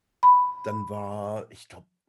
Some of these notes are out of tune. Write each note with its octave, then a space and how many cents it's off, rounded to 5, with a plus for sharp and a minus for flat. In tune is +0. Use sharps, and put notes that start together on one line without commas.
B5 +5